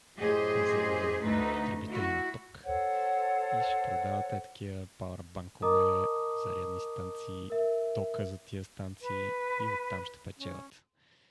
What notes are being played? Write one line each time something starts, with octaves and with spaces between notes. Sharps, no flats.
F#2 A2 G4 G#4 C5 D#5
D2 A3 D#4 B4
E4 F#4
A4 C5 C#5 F#5
A#4 D#5 A5 A#5 D6 D#6
A#4 E5
B4
C#4